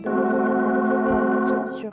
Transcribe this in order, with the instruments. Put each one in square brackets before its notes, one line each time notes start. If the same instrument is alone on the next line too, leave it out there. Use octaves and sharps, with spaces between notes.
[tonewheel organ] A3 C4 F#4